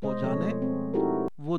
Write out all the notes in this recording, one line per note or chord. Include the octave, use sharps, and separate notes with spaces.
G#3 C5 D#5
B2 F3 A3 C4 A4 C#5
C4
D#4 E4 F#4 G4 A4 A#4